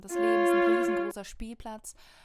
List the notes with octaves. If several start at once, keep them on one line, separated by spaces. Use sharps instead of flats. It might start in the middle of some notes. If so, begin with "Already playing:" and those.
F4 C#5